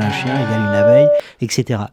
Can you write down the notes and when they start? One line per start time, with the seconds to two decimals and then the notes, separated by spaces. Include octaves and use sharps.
0.01 C#3
0.10 F#3
0.18 C4
0.27 C#3
0.35 D4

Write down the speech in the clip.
un chien, égale une abeille, etc.